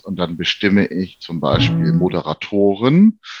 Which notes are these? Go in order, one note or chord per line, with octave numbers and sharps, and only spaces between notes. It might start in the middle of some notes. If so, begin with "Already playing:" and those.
A#2
C#4
E3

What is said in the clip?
Und dann bestimme ich zum Beispiel Moderatoren.